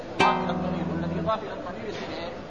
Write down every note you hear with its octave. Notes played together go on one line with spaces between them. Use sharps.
E2 F#3 C5 G5 A5